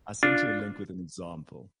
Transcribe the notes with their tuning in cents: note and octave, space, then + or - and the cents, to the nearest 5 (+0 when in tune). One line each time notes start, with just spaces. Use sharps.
D4 +0 F4 +10